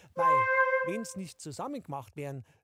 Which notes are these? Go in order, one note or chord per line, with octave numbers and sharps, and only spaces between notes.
C5